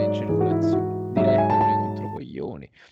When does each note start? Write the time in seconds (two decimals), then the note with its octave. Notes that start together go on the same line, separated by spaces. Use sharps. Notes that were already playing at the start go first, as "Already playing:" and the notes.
Already playing: G#2 F#3 D5
0.29 G#2 E3 G#4
0.41 F#4
0.51 E4
0.62 E4
0.73 F#4
1.16 G#2 F#3 E5
1.27 E5
1.38 G#5
1.50 A5
1.61 A5